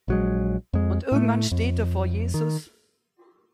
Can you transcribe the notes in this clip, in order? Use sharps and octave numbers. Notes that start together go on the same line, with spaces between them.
A#1 F#3 G#3
F2 G#3
A2 A3
F2
D#3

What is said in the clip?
Und irgendwann steht er vor Jesus.